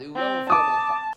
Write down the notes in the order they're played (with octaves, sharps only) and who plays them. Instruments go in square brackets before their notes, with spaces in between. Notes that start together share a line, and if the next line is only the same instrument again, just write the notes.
[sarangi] C4
[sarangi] A5 [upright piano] D6 D#6